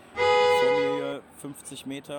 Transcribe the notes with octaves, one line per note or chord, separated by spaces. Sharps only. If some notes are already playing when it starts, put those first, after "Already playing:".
G#4 B4